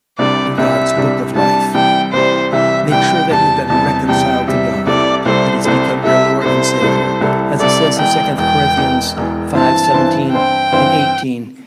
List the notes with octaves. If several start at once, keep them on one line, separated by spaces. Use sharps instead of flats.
C2 C3 G3 D4 D5
C2 C3 G3 D4 E5
C2 C3 G3 D4
C2 C3 G3 D4 A5
C2 C3 E3 G3 G5
C2 C3 E3 G3 C5
C2 C3 E3 G3 E5
C2 C3 E3 G3 G5
E2 C3 G3 A5
E2 C3 G3 A5
E2 C3 G3 G5
E2 C3 G3 E5
C2 C3 G3 E4 A4 D5
C2 C3 G3 E4 A4 C5
C2 C3 G3 E4 A4 C5
C2 C3 G3 E4 A4 E5
C2 C3 G3 E4 A4 C5
C2 C3 G3 E4 A4
C2 C3 G3 E4 A4
C2 C3 G3 E4 A4 D5
E1 E2 E3 G5
E1 E2 E3 G5
E1 E2 E3
E1 E2 E3
G2 E3 C4 E4 C5 A5
G2 E3 C4 E4 C5
G2 E3 C4 E4 C5 G5
G2 E3 C4 E4 C5